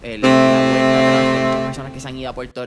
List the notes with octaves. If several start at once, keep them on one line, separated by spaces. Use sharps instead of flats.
C3 A3 C4